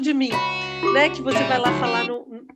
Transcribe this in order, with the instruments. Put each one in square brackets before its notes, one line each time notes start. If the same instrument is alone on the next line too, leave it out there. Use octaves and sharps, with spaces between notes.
[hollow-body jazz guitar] C#2 B5 [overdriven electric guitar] F#4
[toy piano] F4 G4 D6
[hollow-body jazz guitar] A#2 C#3 [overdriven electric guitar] G3 [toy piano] G#4 E5
[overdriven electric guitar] C#2 [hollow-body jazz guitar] F3 F#3 [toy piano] D#4 F#4
[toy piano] C#4 [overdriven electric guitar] G4